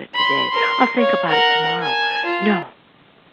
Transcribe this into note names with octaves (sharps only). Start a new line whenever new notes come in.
B5 C6
A#4 C6
C#5 F5
A#4 F#5
G#5 A5
F4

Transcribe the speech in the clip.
it today. I'll think about it tomorrow. No.